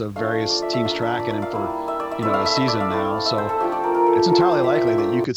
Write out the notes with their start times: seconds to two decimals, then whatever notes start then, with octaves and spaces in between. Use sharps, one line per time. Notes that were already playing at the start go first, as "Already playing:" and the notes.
0.16 F3 A3 D4 F5
0.50 D5
0.62 E5
0.73 E5
0.85 A#3 D4 F4 F5
1.02 E5
1.19 D5
1.30 D5
1.42 F5
1.53 G3 A#3 E4
1.88 E5
2.00 D5
2.11 E5
2.22 A3 C4 E4 E5
2.34 F5
2.46 E5
2.57 E5
2.68 D5
2.80 F5
2.91 A3 C4 E4
3.26 E5
3.38 C5
3.49 A4
3.60 F3 A3 D4 F4 G4
3.72 D5
3.84 A#4
3.94 A#4
4.06 A4
4.18 G4
4.29 F3 A#3 F4 A#4
4.41 C5
4.52 D5
4.64 E5
4.75 E5
4.87 E5
4.98 A3 D4 F4 D5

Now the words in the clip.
of various teams tracking him for, you know, a season now. So it's entirely likely that you could